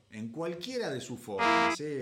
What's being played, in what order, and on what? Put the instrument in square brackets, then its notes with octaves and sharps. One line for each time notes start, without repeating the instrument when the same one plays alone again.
[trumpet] A#3 [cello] E4 G#4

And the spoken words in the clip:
En cualquiera de sus formas, ¿eh?